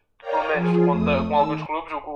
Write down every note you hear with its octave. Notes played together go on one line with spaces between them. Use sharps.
A#4 C#5 D5 F5 G5 A#5
F3 F4 G#4
F2 A3 D#6
D#3 E6